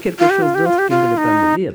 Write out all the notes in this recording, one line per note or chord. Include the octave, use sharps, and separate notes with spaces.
F4
G4
F4
G4
F4
G4
F4
D#4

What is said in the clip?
quelque chose d'autre qu'il ne voulait pas me dire,